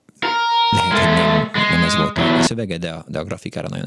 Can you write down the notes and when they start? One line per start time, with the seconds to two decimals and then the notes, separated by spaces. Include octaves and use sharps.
0.23 A#4
0.92 G#3 A3
1.55 G#3
2.17 E2 F#3